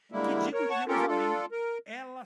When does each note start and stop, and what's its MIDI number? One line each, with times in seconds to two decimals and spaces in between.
0.12 0.49 50
0.12 0.49 55
0.12 0.49 56
0.12 0.49 58
0.12 0.49 64
0.53 0.69 70
0.53 0.69 73
0.70 0.84 73
0.70 0.84 78
0.70 0.84 81
0.70 0.84 85
0.88 1.06 58
0.88 1.06 61
0.88 1.06 65
0.88 1.06 67
0.88 1.06 69
0.88 1.06 70
1.08 1.46 62
1.08 1.46 65
1.08 1.46 69
1.52 1.78 70